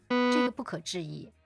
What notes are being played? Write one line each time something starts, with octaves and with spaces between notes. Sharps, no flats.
B3